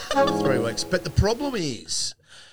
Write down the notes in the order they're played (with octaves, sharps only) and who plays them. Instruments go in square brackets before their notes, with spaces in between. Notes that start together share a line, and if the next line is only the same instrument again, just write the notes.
[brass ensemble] G#2 E3 C#4